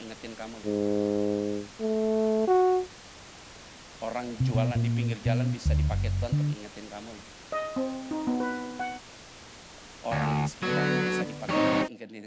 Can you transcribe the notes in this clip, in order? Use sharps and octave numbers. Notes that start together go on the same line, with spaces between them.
G#2
A3
F#4
C3
B2
A#2
B2
D2
F#1
D3
D#5
C4
D#4
B3
B4
F#5
D2
D3 F#3 B3
G3 C4 D#4 C#5